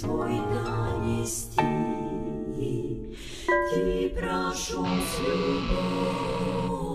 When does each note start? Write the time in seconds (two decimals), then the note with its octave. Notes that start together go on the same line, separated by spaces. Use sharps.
0.03 F#2 G#3
0.18 F4 G#4 D#5
0.37 F4 G4
0.65 D#3 A#4 A5 E6
0.85 C#2 F#2
1.59 A3 G4 A4 D#5 G5 A5
3.48 F4 D5
4.85 B1 E3